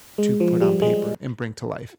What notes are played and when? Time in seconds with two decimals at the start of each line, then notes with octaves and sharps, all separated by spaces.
0.18 G#3
0.40 F3
0.61 G3
0.82 G#3